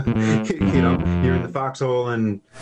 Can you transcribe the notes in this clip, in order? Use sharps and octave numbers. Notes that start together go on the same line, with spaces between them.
A#2
A2
G2
F#2
F2
E2
F2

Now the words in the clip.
you know, you're in the foxhole, and